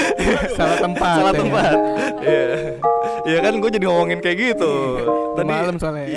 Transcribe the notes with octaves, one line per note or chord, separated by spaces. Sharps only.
G#4 C5 F5
D4 F4 G#4 D5 F5
D#4 G4 C5
D#4 G#4 D#5 G#5
F4 A#4 D#5
A#4 F5 G#5 D6
D4 G4 C5 G5
F4 G#4 D5
D4 G#4 D#5
D#4 A#4 D5 F5 C6